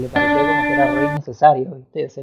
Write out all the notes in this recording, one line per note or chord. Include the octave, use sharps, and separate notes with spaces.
D4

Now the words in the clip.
le pareció como que era re innecesario, ¿viste?